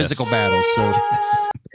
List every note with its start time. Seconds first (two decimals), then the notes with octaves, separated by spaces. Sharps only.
0.24 A#4
0.84 G#4